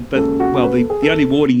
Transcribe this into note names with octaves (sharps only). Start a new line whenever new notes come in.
D#2 C#3 G#3 C#4 A4
F#4
B4
A4
G#4
A4